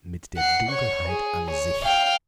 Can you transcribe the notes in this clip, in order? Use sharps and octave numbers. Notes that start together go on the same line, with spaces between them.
F#5 C7
C#5 C#6
G#4
C#5
F5 G5